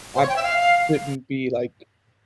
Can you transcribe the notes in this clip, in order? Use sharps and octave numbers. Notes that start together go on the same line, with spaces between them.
C5
C#5
G5
E5
F5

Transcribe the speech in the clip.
I shouldn't be like